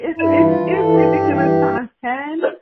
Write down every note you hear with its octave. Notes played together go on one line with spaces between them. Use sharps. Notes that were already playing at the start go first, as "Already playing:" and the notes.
G2 E4
E3
F4
E3
A4
E3
G2 G4
G2
E3 G4
G2